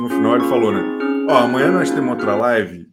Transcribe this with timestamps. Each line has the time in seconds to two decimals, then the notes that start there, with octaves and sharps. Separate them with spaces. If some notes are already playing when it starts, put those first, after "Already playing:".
Already playing: C6
0.10 C#4 F4 G#4
0.40 A#3 F4 G#4 C#6
0.71 C4 D#4 G#4
1.00 C#4 G#4 F6
1.29 C4 F#4 F#6
1.59 A#3 C#4 F4 G#4
1.89 A#3 D#4 F#4
2.19 C4 F4 G#4 F6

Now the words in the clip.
no final, ele falou, né? Ó, amanhã nós temos outra live,